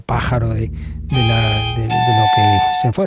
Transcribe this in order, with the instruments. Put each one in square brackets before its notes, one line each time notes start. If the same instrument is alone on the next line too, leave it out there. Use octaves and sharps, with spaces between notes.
[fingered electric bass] A1 D#2
[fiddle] G#4 G5
[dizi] F#5 [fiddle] A5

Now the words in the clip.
pájaro de, de, lo que se fue